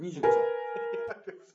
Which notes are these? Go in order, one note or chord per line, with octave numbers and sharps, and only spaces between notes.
A#4 B4 G#5